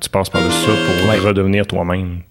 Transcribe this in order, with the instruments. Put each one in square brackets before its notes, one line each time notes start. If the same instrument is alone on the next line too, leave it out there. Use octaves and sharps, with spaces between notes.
[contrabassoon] E2 [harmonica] A#4 F5 F6
[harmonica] D4 F4
C5 C#5